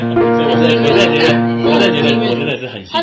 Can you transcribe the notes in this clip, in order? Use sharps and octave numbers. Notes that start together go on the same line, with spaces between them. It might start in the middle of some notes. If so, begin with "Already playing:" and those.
Already playing: A#2
A#3 F4
A#2
A#3 F4
A#2
A#3 F4
A#2